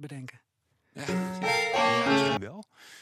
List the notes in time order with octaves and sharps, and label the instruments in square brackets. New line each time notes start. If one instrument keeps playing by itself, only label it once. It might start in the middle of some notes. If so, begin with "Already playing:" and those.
[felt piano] F#3
[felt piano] A4 G5 [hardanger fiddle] A#4 F5
[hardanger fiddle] A#3 C#5 [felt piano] G5 A5
[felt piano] C#3 F6 G6 [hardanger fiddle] A3 C#4